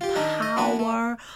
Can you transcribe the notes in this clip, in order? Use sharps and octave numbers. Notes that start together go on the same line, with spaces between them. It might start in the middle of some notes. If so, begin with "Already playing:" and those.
F4 G4
D#3 D4 D#4
D#5
E3 B3 D4 F#4 B4
A3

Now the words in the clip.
power